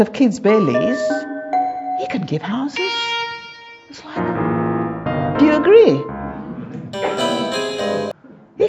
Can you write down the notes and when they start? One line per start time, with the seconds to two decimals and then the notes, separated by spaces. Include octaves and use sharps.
0.48 G#4
0.74 D#5
1.10 C#4
1.53 F#5
2.77 A#4
4.16 F#2 A#2 F3 D#4 F4
4.35 A1 E3 A#3 F4 G#4
5.05 G1 C2 B2 D#3 D#5 F5
5.35 A#3 C4 E4 A4 A#4 C5
5.49 C6
6.08 C#2
6.93 G3
7.17 D#2 B3 E4 G5 B5
7.52 C4 G#4 G#5
7.79 G2 G#3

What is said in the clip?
of kids' bellies, he can give houses. It's like, do you agree? He